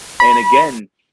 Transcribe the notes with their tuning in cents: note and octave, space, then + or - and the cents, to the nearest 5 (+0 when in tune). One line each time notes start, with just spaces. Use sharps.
B5 -25